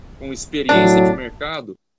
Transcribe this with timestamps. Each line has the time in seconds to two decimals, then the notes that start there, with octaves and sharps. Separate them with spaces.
0.69 A2 F#3 D4